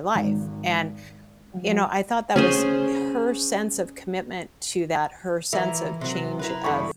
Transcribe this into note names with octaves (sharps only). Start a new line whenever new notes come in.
G#1
C#4 G#4 C5
E3 E4 A#4 E5
C3 F#3
E4 A#4 B4
E2 G2 A4 B5 C#6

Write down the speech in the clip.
life and Mm-hmm. You know, I thought that was her sense of commitment to that, her sense of change of